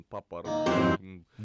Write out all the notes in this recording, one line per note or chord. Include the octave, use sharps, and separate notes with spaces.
A#2 D#3 A#3
F2 E3 F#3 C4 G4 C5